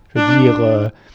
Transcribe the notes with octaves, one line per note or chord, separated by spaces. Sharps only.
D4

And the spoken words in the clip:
Je veux dire, euh,